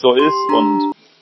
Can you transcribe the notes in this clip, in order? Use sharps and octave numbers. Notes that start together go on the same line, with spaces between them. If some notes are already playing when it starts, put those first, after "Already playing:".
G4 C6
D4 A#5